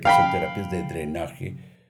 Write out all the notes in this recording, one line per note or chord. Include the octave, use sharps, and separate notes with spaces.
F5 G5 B5